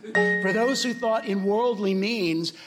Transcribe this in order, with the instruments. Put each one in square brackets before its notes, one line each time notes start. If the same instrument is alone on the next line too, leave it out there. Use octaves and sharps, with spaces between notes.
[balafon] F#3 G#4 G#5 [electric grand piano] A#6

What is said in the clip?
For those who thought in worldly means,